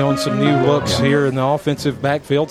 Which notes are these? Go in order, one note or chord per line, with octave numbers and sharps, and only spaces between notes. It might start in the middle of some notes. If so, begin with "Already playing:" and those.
Already playing: D#5 D#6
C#4
G#3
B2 F4 F5
B2 B4
F2 C#5
A#3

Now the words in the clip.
on some new looks Yeah. here in the offensive backfield.